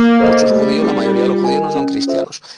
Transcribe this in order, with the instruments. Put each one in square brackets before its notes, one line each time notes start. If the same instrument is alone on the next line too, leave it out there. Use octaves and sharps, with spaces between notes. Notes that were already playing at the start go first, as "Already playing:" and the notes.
Already playing: [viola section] A#3
[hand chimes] A4 C5 D#5
[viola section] G3 [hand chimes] A3
[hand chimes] C4 D#4 G#4
F4
A#4 D#5 G#5
C#4
F4 A4 C5 E5